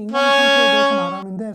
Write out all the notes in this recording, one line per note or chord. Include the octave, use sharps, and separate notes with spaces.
C#4